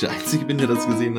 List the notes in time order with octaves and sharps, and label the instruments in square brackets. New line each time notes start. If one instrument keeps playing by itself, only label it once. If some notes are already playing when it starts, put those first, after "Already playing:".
Already playing: [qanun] F#4 G#4
D#4
B3
B3
D#4
E4